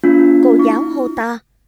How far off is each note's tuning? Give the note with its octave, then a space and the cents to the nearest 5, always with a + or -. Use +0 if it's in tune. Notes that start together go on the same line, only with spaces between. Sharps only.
B3 -45 D4 -25 F4 +0
E4 -40 C#6 +35